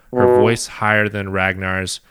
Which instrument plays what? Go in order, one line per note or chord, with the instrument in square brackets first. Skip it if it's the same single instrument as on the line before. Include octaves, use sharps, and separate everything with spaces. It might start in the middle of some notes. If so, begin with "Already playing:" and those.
[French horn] B2